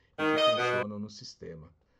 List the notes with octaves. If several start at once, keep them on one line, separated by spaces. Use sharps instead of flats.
D#3
D#5
B2